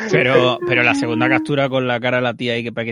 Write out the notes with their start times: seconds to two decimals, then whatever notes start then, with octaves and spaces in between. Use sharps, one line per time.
0.10 F#4
0.36 F4
0.61 F4
0.76 D#4
0.90 C#4
1.03 D#4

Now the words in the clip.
Pero, pero la segunda captura con la cara de la tía ahí que parece que